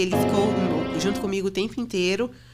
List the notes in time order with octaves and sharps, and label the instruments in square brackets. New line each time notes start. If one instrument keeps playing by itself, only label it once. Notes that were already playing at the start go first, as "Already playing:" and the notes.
[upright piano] G1 [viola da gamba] B2 F#3 G3 [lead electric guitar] C4 [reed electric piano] G#4 D#5